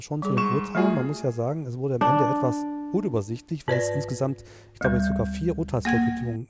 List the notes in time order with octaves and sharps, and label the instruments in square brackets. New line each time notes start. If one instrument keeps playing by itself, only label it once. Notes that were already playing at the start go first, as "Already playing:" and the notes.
[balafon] G3 G#4
[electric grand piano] G#2 C#6 E7
[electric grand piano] G3 G#4 [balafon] A3 F4 F#4
[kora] D4
[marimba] G#2 B4 D5 A#6
D2 G3
A#3 F#5 G#6 A#6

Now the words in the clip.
schon zu den Urteilen. Man muss ja sagen, es wurde am Ende etwas unübersichtlich, weil es insgesamt, ich glaube, sogar vier Urteilsverkündungen